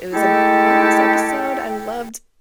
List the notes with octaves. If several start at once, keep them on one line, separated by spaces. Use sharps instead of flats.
G#3 A3 E4 G4 A4 G5